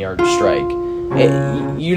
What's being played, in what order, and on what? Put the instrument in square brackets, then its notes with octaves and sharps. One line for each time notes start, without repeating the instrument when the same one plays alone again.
[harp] F4
[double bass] C#3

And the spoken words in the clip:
yard strike. It, you